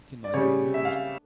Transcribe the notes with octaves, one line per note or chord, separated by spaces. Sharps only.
D5
C#3 G3 C#5
E5
F5